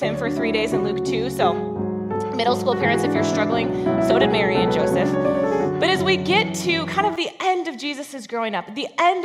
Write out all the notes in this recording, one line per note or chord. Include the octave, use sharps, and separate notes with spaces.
D2 D3 F#3 D5
C#5
D4
D2 D3 F#3 E4
D2 C#3 F#3 F#4
D2 C#3 F#3
G#2 F#3 G#4
G#2 F#3
G#2 F#3 A4
G#2 F#3
F#4
G#2 E3 G#4
F#4
D4
G#2 E3 E4
D4
C#2 B2 F#3
C#2 B2 F#3 E4
E4
F#4
C#2 B2 F#3 G#4
A4
C#2 B2 F#3 A4
B4
C#5
C#2 C#3 F#3 C#5
D4
C#5
C#2 C#3 F#3 D5
C#5
A4
G#4
F#2 D3 F#3 F#4
F#2 D3 F#3
F#2 E3
E3
F#2
E4